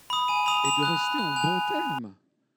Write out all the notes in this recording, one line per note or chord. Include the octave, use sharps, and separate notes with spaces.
B5 D#6
G#5 D#7
B5 D#6 F7
B5 F7
D#6 F#6
B5
D#6 F#6
G#5 F7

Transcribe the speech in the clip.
est de rester en bons termes